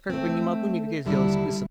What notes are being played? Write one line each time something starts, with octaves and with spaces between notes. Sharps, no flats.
A3 C4
D#2 D3 G3 E4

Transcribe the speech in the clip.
как бы не могу нигде сделать список